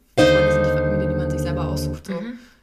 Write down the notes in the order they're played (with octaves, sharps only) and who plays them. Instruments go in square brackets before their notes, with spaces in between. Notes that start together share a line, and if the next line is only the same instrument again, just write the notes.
[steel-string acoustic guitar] D#2 D3 D#4 C5 F5